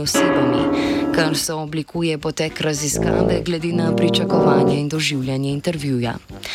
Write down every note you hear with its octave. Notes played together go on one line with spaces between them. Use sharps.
A2 D3 C#4
A1
A#2 G3
D#2 B2 D3 F#3 G3 A#3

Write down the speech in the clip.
osebami, kar so oblikuje potek raziskave glede na pričakovanje in doživljanje intervjuja.